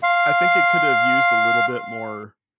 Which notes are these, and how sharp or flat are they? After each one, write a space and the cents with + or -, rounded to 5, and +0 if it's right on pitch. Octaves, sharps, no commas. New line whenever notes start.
F5 +0 C6 +25